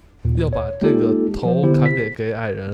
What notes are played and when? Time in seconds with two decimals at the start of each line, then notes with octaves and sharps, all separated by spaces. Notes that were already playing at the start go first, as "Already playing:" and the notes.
0.25 D#2 A#2
0.53 C#5
0.82 G#3 A#3 D#4 F4 G4 A4
1.45 F3 C5
1.63 D3 B3 E4 G4 C5
1.86 B6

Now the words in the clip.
要把这个头砍给给矮人。